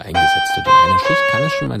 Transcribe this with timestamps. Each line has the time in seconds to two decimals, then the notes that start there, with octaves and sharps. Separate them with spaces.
0.15 G5
0.66 C5
1.02 C#5